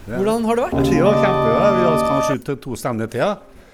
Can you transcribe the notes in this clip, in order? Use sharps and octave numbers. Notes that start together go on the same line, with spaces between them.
D#2 C#3
D5 D#5 A5